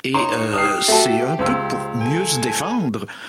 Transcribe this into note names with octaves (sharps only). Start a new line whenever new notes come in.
D#4 C#5 A#5 C6
G4 D#6 F6 C7
A3 F#4 A4 E5 A5
C#2 C5 E6
A4 G#5